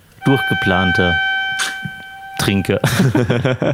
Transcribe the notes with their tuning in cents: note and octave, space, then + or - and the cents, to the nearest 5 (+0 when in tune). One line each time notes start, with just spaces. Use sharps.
G5 -30
G5 -15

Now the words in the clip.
durchgeplanter Trinker.